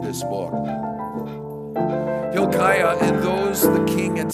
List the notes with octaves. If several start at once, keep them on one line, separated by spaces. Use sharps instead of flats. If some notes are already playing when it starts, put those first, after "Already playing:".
Already playing: E2 C3 F3 F5 A5
D5 F5
D2 D3 A3 D5 F5
E5 G5
F5 A5
G5 B5
D2 D3 A3
D2 D3 F3 A3 E5 G5
C5 E5
C5 E5
C5 E5
E2 D3 G3 D5 F5
C5
B4 D5
A4 C5
A4 C5
D2 D3 G3
G2 E3 A3 B4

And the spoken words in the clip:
this book. Hilkiah and those the king had